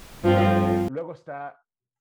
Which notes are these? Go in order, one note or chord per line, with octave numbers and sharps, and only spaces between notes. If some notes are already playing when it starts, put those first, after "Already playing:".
G2 F3 C4